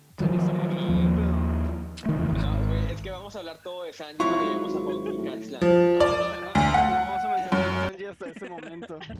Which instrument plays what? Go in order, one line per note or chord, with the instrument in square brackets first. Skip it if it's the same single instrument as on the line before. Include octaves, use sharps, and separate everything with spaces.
[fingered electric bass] D#3 F3 F#3
D#2 F3
D#3 A3
E2 C#3
G#1
[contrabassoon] F1 [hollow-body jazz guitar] F#3 E4 F4 [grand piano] C#6
[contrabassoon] G#2
G#1
A2
[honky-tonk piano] F3
D5
D2
F#5
F#2